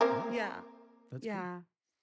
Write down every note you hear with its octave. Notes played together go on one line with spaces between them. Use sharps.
A#3 C4 A#4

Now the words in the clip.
Nice. yeah. That's cool.